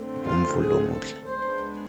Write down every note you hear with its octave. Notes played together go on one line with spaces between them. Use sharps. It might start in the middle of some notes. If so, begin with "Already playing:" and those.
Already playing: D3 A3 C4
F4
G#4
A4
G#3 B3 D4 C5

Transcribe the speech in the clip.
umvulo omuhle.